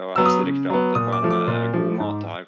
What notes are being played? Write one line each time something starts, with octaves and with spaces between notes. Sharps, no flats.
F#3 B3 E6
D#6
C#3
F#3 B3
A#2 D#6
D6
F3 A3
D6
A#2
F3 A3
G#2